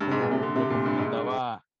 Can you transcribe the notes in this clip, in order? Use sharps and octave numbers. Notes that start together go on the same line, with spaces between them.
G2
G#2
A#2
C3
D3
C3
A#2
G2
G#2